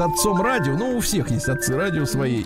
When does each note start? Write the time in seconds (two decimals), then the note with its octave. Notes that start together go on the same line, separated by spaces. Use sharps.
0.01 F4 A5
0.18 D5 C6
0.36 D5 F6
0.46 A6
0.54 F4 G6
0.72 D4
0.90 G4
1.08 D4
1.27 D5
1.44 F4 G6
1.62 D5 A6
1.80 D5 G6
1.98 F4 F6